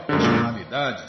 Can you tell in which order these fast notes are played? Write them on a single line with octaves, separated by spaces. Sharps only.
D3 F#2 G#3 A#3 A#2